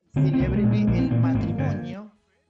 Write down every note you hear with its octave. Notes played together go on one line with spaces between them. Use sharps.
D3 C4
C4
C2 A#3
G#3
A#2
G#3
A#1 A#3
C4
A#2 A#3
C4
G#1 A#3
G2 D3